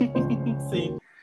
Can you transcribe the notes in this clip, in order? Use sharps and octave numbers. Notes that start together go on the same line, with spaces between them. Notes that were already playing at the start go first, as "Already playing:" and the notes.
Already playing: C#2 C#3 C#5
C#2 C#3 F3 C5
D#2 D#3 F#3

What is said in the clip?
Sim.